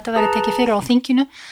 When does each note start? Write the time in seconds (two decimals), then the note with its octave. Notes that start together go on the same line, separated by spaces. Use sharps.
0.16 G#4 B4 A5 A#5